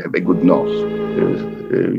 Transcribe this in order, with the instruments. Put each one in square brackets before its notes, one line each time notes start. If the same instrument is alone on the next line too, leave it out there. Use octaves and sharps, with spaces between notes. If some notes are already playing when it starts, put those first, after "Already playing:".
[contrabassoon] A1 [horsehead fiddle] G#4